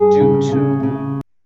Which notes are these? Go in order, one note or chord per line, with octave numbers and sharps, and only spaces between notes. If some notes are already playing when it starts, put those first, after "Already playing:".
Already playing: G2 G#4
C#3
C#3
C#3